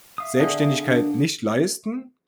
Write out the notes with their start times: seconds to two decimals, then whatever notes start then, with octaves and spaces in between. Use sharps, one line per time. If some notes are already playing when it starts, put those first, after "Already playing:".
0.18 E5 F5 D#6
0.40 D3 G#4
0.86 D4